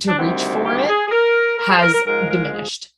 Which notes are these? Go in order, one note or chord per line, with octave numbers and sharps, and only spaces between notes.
D4
D2 C3 D#3 G3 C4
G4
G#4
G#4
A#4
A#4
G#4
C5
A#4
A#4
G#2 F3 G#3 A#4
A#4
G#4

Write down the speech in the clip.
to reach for it has diminished